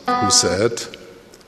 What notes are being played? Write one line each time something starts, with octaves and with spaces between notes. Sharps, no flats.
B3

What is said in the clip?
who said,